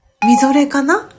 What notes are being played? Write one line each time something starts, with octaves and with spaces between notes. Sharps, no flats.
G#5